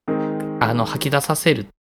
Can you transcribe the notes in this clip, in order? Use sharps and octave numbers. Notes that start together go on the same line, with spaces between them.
D#3 G#3 C4 D#4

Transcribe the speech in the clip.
あの吐き出させる